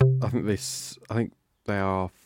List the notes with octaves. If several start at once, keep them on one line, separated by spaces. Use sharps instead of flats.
C3